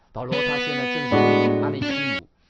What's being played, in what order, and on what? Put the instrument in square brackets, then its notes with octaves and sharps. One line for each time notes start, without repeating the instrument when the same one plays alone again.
[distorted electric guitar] B3
[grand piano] A2 G#3 D4 F#4
[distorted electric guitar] D4
C#4